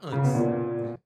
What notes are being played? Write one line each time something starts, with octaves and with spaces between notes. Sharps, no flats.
C#3
B2
A#2